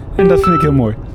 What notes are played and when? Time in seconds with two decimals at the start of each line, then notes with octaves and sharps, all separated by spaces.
0.19 G4
0.44 E6
0.64 D2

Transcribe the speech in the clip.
En dat vind ik heel mooi.